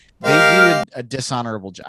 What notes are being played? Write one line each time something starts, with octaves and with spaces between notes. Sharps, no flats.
G#3 G4 A#4 C5 D#5 F5